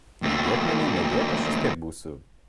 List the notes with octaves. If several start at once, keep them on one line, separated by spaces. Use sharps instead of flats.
D#2 A3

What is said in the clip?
tai įdėk mane, nedėk, aš vis tiek būsiu